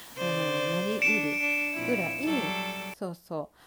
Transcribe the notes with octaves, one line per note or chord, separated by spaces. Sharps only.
C#3 C5 D5
D4 C#7 D7 E7
D4
F2 A#2 E4
F#3 G3 A4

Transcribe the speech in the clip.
うん、なりうるぐらいそうそ